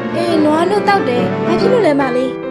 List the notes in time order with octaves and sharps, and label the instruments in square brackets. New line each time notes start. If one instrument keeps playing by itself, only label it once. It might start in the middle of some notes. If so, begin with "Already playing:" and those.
Already playing: [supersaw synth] B2 A3 D4 F#4 C#5
[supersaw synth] A2 F#3 C#4 E4 [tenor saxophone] G3
[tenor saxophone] A3
G3
[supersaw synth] A2 G3 B3 D4 F#4 [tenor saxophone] F#3
[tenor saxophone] A3
A3
G3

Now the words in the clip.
အေးနွားနို့တောက်တယ်။ဘာဖြစ်လို့လဲမလေး။